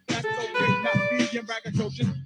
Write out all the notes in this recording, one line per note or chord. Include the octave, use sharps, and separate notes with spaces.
A4
B4
D5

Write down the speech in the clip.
That's okay, not being braggadocious.